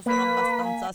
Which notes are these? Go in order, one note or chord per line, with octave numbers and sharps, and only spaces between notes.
A#3 B4 B6
G#5